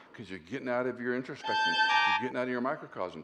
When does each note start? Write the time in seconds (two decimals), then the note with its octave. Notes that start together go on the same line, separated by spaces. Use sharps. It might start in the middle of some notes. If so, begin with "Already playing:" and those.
1.46 A5 G6
1.89 G#5 A#5 D6